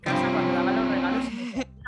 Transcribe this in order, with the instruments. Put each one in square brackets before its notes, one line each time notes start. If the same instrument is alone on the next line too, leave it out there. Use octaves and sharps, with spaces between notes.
[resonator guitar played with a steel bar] G2 C3 F3 [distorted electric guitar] C4 C#4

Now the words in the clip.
casa cuando daba los regalos y me decía,